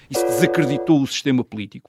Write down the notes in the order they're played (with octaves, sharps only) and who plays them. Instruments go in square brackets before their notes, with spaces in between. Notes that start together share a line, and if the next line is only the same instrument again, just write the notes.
[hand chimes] F4 A4 B4 C#5 D5 F#5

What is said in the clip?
Isso desacreditou o sistema político.